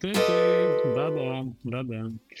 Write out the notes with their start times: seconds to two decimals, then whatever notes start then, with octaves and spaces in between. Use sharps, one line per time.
0.14 F4 G4 A4 B4 D#5